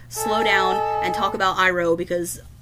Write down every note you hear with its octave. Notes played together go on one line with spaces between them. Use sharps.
A4 D#5 G#5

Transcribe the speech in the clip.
slow down and talk about Iroh because